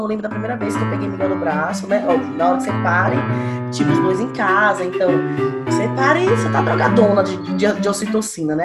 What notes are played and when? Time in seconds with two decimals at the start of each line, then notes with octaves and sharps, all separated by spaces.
0.31 A2
0.61 G2
0.75 A2
0.91 F#2
1.20 G2
1.50 F#3
1.70 G3
1.90 B3
2.02 F#2
2.09 G2 C4
2.39 C4
2.69 A2
2.99 A2
3.08 B2
3.16 A2
3.29 B2
3.79 D3
3.88 C3 E4
4.48 F#4
4.77 F#4
4.93 G4
5.08 D3 F#4
5.37 C3 G4
5.67 B2 E4
5.97 F#4
6.27 A2 F#4
6.56 F#4
6.72 F#4
6.86 A2 G3
7.16 G2
7.46 F#2 F#3
7.76 G3
8.06 A3